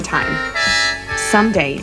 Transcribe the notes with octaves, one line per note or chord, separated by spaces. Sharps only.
C4 A#4
D5 E5 G#5 A#5
G4 A4 D5 G#5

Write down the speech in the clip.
time. Someday